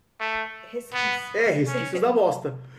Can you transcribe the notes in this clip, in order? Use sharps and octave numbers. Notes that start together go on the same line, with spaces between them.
A3
B3
C#4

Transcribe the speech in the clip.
Resquício. É, resquícios da bosta.